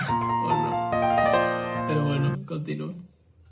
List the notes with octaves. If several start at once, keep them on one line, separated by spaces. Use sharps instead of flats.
A#2 A#5
C6
A#5
F3 A5
F5
A#2 D#5
G5
F5
D#5
D5
F3 C5
A#2
F3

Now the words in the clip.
o no. Pero bueno, continúa.